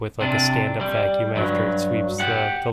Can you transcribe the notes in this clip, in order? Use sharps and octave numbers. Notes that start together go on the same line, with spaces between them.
C3 D4
G3
G2 F#3
G4 F#5